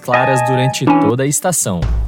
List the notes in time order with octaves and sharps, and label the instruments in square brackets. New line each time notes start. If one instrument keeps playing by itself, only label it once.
[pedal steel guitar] D#5 G#5 A5
[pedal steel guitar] E3 C#4 [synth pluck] D4 G#5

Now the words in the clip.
claras durante toda a estação.